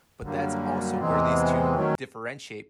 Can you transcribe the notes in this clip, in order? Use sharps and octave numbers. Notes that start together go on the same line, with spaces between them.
F#2 D3 G3 A#3
E2 C3 E3 G#3 C4
D#3 F#3 A3 C#4